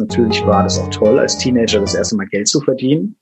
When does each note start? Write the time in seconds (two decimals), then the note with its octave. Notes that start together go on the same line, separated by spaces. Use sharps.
0.09 F#2 G#4
0.30 G#4
0.42 F#2
0.52 D#5
0.74 D3
1.05 G#3 D5
1.37 F2
1.68 F2
1.74 B4
1.86 D5